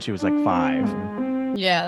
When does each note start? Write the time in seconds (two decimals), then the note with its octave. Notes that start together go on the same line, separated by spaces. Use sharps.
0.20 D4
0.53 C4
0.85 G#3
1.18 C4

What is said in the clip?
she was like five. Yeah,